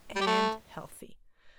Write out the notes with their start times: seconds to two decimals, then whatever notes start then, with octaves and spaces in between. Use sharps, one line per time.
0.16 G3
0.21 G4
0.27 A3